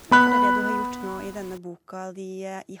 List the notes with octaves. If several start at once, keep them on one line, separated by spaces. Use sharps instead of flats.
B3 B5 F#6